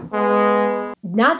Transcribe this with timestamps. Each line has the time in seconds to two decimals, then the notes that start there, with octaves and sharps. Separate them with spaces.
0.13 G#3 B3